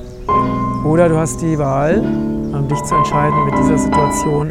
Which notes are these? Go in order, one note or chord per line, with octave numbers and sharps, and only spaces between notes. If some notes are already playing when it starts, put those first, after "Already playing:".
Already playing: B2
B1 B2 G#3 C4 G#4 C6
D2 D3 A3 E4
B5
C6
B5
C6
C2 C3 G#3 D4 B5
B5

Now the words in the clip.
Oder du hast die Wahl, ähm, dich zu entscheiden, mit dieser Situation